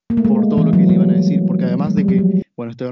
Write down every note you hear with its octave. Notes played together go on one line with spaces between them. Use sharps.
A#3
A3
G#3
E3
F#3
G3
G#3
G3
F#3
F3